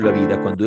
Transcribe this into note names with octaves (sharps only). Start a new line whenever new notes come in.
D3 A3 C4 E4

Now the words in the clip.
la vida, cuando